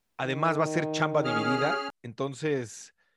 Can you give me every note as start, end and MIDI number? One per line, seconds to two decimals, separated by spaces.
0.23 1.77 51
1.24 1.88 61
1.24 1.88 68
1.24 1.88 89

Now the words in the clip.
además va a ser chamba dividida, entonces,